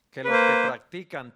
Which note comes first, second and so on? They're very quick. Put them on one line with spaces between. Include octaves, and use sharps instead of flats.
B4 A#3 C5